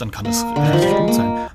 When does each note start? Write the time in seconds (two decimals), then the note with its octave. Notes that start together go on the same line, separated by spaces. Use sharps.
0.25 A#3
0.56 D3
0.65 D#3
0.73 F3
0.82 G3
0.91 G#3
1.08 A#3